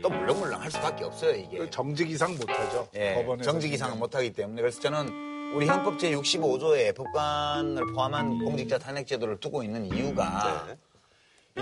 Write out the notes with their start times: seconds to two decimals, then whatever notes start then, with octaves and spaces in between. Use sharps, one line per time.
0.10 D2 F#3 C#4
0.74 A1 D#5 A5
2.48 G4 G#4 C5 C#5 E5 F#5
4.74 D4
5.69 C#4
7.05 F2
7.55 E4
7.82 A#2
8.18 A#3
8.40 A4
9.90 F1 C2 C3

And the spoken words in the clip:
또 물렁물렁 할 수밖에 없어요, 이게. 그 정직 이상 못하죠. 예, 정직 이상은 못하기 때문에. 그래서 저는 우리 헌법 제65조에 법관을 포함한 음. 공직자 탄핵 제도를 두고 있는 이유가 네.